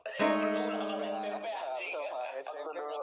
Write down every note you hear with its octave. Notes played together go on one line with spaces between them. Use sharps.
G#3 A3 D#4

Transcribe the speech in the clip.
Belum lah masih. SMP anjing. Waktu dulu.